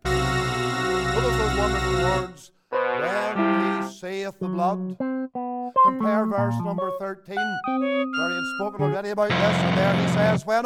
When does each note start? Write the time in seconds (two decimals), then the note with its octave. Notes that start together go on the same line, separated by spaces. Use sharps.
0.05 B1 C3 F#4 F5 E6 A#6
2.73 B2 B4 C5
3.35 C3 F3 G3 E4 G4
4.41 F#3
5.00 C4
5.35 B3
5.76 C5
5.88 C4
6.00 A3
6.38 A#2
6.59 F3
6.78 C#5
7.37 F#5 F#6
7.64 C4 G5 D#6
7.80 C#5
8.13 F6
8.79 D3 G#4
9.30 C2 F2